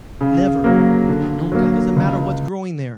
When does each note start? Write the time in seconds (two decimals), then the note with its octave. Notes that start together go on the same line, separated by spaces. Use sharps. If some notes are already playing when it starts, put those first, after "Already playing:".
0.21 C#3
0.64 F#3 A#3
1.09 D3
1.52 F#3 A#3
1.96 C#2